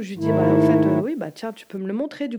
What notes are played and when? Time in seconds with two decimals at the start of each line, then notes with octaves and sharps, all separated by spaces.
0.18 G#2 D#3 A3 E4